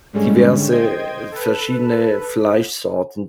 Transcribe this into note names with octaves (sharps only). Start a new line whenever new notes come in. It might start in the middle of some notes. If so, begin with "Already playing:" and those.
G#2 D3 G3 G#3 C#4
C5 D#5 G5 G#6
A4 B4